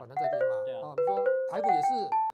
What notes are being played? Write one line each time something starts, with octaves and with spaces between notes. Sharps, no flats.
F#5
E5
D5
C5
B4
G5
B4
C5
D5
G5
F#5
G5
A5